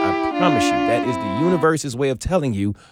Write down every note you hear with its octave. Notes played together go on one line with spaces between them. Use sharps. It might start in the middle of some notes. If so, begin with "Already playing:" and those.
Already playing: E4 G4
D4 F4
C4 E4